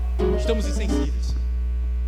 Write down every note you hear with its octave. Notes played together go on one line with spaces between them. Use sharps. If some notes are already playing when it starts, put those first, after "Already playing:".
C#3 F#3 G#3 F4 F#4 G#4
C3 D#5
A#4 D#5
D4 C#5
A3
C4 D4 E4 G#4 A#4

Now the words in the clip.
estamos insensíveis.